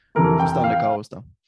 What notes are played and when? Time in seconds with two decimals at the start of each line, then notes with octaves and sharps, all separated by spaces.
0.15 F2 C3 E3 A3 A#4
0.40 G5
0.64 F5